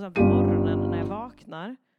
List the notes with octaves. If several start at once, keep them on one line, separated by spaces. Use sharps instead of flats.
G1 G2 C#4 F4 G4 D#7